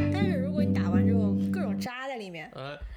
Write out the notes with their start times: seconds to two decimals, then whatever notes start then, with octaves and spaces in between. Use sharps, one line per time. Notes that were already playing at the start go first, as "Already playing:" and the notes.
Already playing: G1 D4
0.21 F#3
0.58 G2
0.93 G2